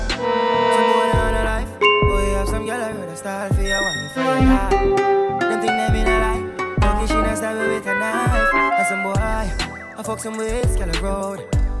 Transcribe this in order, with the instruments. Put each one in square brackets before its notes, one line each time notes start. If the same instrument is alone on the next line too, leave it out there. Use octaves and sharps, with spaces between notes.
[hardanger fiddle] A#3 B4
[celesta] G#4 C6 C#7 F7
[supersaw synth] A#6
C4
[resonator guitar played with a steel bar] G4
G4
F4
F#5
F#4
F#4
G#3
D#4
[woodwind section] G4 C5
B4
A#3 E4 F#4 G4
C#5 E6
C#4 G4 E5 C6
F5